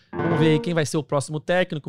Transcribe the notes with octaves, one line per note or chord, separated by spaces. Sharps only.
F2
D3
A2
D3
A#3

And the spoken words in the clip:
Vamos ver aí quem vai ser o próximo técnico.